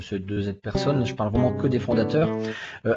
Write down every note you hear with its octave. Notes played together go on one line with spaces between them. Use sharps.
C3 F#3 G3
G2 C3 G#3
A2 D3 B3
A2 A3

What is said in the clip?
c'est deux personnes. Là, je parle vraiment que des fondateurs. Euh,